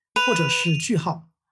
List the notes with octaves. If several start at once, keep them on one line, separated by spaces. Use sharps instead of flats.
B4 D#7 F7